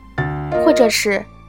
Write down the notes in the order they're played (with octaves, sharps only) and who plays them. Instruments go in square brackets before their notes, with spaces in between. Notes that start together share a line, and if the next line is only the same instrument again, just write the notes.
[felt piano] D2 A6
[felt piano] A#3 F4 [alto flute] D#5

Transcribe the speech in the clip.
或者是